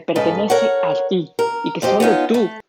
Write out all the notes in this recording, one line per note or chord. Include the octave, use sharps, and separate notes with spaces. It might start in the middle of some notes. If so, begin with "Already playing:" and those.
G#2 C#3 A4 B4 D#5
A#4 C#5 F#5
A#4
F2 C4 G4 D#5
B3 C#4 D#4 F4
A3